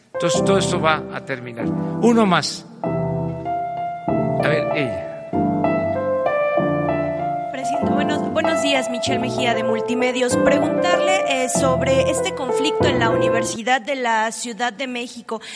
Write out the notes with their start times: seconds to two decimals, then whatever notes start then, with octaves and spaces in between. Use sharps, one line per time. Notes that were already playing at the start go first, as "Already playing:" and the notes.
0.14 C5
0.34 E2 C3 G3 C4 D5
1.59 G2 E3 B3 D4
2.84 E2 C3 E3 E5
3.45 F5
3.77 F5
4.08 D2 C3 E3 A3 E5
4.40 D5
4.71 E5
5.33 G1 G2 E3 A3 F5
5.64 E5
5.95 C5
6.26 D5
6.57 F2 D3 F3 D5
6.89 E5
7.19 F5
7.63 F5
7.74 E5
7.82 A1 G2 F3 A3 C4 F5
8.44 E5
8.76 E5
9.06 B1 B2 A3 F5
9.22 E5
9.38 E5
9.53 C5
9.68 A4
10.00 B4
10.31 A1 A2 G3 D4 C5
10.47 E5
10.62 D5
10.77 C5
10.93 D5
11.24 F5
11.55 F1 F2 E3 E5
11.87 C5
12.18 B4
12.49 A4
12.80 B1 A2 F3 C4 B4
13.11 C5